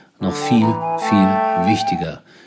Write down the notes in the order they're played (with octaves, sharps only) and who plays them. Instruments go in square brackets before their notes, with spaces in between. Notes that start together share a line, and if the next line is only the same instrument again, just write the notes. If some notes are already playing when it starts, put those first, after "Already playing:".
[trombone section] D3
[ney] G5
[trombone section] E3 [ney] A#5
[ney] G#5
[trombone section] A3 [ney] G5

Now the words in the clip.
noch viel, viel wichtiger